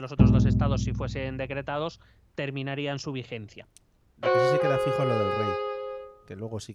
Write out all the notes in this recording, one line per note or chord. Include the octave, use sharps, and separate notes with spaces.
B1 G#2 B2
F#4 C5 C#5
G#4